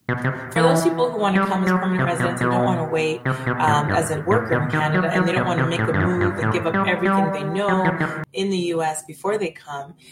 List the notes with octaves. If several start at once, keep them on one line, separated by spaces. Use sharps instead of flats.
B2
C3
E3
G3
F#3
C3
B2
B2
C3
B2
A2
G2
A2
B2
D#3
F#3
F#3
B2
C3
A2
G2
F#2
G2
A2
G3
G3
F#3
E3
D#3